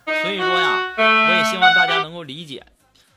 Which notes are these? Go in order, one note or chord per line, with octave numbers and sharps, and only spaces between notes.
D#4
F#4
A3
F#5
G4